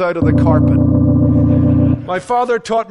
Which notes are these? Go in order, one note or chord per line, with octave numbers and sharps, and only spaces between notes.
F2 A#2 D3 B3 C4 D4